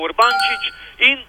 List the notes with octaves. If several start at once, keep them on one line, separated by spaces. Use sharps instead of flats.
F6
G5
F#6